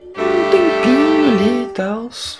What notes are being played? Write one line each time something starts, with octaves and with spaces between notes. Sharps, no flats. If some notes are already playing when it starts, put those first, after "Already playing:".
G2 A3 G4